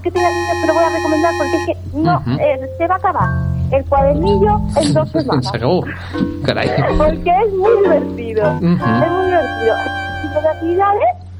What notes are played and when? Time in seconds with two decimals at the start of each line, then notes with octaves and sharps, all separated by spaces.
0.16 F4 G#5 A#6
2.43 C5
3.20 E2 C3 F3 C#6 G6
3.97 B1 E3 D5
4.21 G#2 G#3 A5
6.13 D4 E4 B4
6.66 G4 A#4 B4 D#5 F#5 G5
6.89 F3 D#4 G4
7.64 F#4 G#4 A#4 C#5 D5 C6
7.84 F#3 C#4 D#4 F4 A#4 D5
8.42 D#3 B3 F4 B4 A5
8.80 D4 F4 C#5 G5